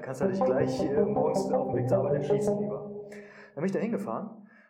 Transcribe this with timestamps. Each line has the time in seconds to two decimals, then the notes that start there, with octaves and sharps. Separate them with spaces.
0.22 G3
0.41 C4
0.60 C3
0.79 G3
0.97 G#3
1.16 C4
1.36 G3
1.53 C4
1.73 B2
1.92 G3
2.11 D3
2.30 G#3
2.47 G#3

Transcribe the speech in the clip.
kannst du dich gleich äh, morgens auf dem Weg zur Arbeit erschießen lieber. Dann bin ich da hingefahren